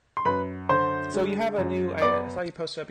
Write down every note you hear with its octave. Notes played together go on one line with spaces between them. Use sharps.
C6
F#2 B4 B5
D3 C5 C6
G#3
F#2
B3 D5 D6